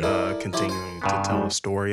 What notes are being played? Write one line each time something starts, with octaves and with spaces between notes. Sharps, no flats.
G3 E4 A4 A#4 D#5
F3 E4 G4
C5 G#5
G2 C#3 B3
G#2 G3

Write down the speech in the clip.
uh, continuing to tell a story